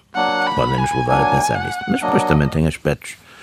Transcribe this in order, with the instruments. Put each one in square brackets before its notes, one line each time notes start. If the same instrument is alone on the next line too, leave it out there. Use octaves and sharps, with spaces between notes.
[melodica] F#3 A#3 D4 [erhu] F#5
[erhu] B5
G#5
[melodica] F#3 A#3 D4 [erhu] G#5
[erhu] F#5
[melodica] F#3 A#3 D4 [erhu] D#5